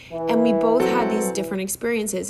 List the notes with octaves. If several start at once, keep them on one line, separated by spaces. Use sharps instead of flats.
E3
E3 F#3 C4 F#4 A4